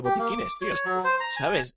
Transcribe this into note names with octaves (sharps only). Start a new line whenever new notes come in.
G4
A#3
D6
C#5
F#3
C5
A#5
G#5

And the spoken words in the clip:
botiquines, tío. ¿Sabes?